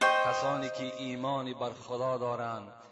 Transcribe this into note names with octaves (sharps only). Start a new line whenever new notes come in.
C5 D#5 G5 C#6